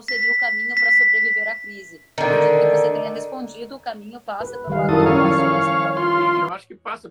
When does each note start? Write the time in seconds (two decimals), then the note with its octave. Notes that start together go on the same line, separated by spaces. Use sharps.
0.08 B6
0.77 B6
2.18 D3 D#3
4.41 B4
4.67 D#3 G3 F5
4.89 F#2 E4 A4 A#4 D#6
5.06 F3 C#4 C#5 F5
5.97 F4 C6